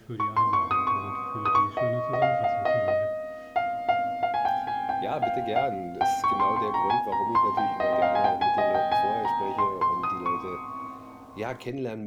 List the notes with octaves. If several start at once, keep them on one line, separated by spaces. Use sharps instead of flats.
C#6
C6
C#6
D#6
C#6
D#6
C#6
D#5
D#5
F5
F5
D#5
D#5
F5
F5
F5
G#5
G5
G#5
G5
F5
F5
G5
C#6
C6
C6
A#5
G#5
A#5
C6
G5
D#5
D#5
F5
G#5
G5
G#5
D#5
G5
G#5
A#5
C6
C6
D#6
C#6